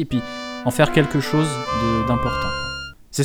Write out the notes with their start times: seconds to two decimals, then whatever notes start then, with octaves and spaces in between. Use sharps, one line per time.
0.12 B3 D5
0.84 E4 F4
1.23 A4 D5
1.67 C#2 C5 D6
2.28 F6